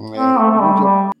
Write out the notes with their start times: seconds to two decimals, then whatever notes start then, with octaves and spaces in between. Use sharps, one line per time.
0.16 C4
0.39 A3
0.51 A3
0.61 G3
0.84 G3